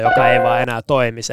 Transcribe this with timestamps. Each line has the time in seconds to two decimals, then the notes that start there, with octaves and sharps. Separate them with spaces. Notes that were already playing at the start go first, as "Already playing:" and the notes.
0.05 F#5
0.11 F5
0.17 C5